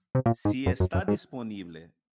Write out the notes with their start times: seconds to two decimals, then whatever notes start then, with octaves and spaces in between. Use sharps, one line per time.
0.15 C3
0.26 A#2
0.45 G#2
0.66 F#2
0.80 F#2
0.94 F#2
1.08 G#2